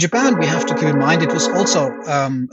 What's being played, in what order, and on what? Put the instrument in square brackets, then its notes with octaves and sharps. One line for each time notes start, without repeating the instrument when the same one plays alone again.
[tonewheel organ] A#3 C#4 G#4 B4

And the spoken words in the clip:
Japan, we have to keep in mind it was also, um,